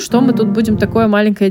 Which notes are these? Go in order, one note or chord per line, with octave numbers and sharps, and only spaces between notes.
C3 D#3 F#3 G3 A#3
F1 C2 A2 F3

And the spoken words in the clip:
что мы тут будем такое маленькое